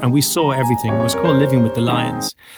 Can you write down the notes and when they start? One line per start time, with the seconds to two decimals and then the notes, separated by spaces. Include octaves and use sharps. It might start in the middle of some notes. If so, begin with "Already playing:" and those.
Already playing: C3 D#3 G#3 D#4
0.38 A#5
0.51 A#5
0.62 G#5
0.87 F2 C3 G3 C#4 C#5
1.00 C#5
1.13 A#4
1.25 C5
1.88 D#3 G#3 C4 D#4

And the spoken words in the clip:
And we saw everything. It was called Living with the Lions.